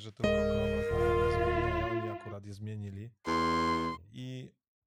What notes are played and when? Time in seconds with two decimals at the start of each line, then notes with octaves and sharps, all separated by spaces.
0.24 D1 G#3 A#4 D#5
0.91 D#1 F4
3.27 E2 C6